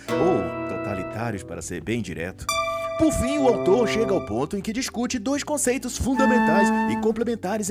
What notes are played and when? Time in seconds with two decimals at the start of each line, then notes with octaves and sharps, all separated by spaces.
0.08 B2 A#3 E4 A#4 B4 E5
2.49 E5 D6
3.39 C3
6.15 A3 A5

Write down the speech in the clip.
ou totalitários para ser bem direto. Por fim, o autor chega ao ponto em que discute dois conceitos fundamentais e complementares